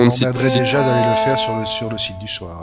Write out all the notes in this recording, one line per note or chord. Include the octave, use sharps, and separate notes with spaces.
C4
A3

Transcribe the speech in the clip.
contre, m'emmerderait si- déjà d'aller le faire sur le, sur le site du soir.